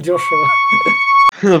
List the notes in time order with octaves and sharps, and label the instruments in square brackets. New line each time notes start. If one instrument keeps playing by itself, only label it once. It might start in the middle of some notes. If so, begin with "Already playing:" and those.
[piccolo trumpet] C#6